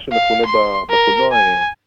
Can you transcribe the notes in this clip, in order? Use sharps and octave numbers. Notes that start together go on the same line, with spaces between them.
F5
C6
A#4
G#5